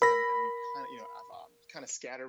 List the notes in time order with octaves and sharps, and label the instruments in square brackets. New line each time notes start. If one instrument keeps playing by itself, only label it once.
[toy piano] A#4 [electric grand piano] B5 A#6